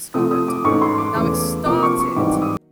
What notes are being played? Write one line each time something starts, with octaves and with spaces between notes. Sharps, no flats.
C3 F3 A3 C4 D#6
D#6
D6
G#2 E3 A3 C#4 C#6
C6
D6
E2 C#3 E3 A3 D6
C3 F3 A#3 D4 D6
C#6
C#6
G#2 E3 G3 C4 D6
D6
D#6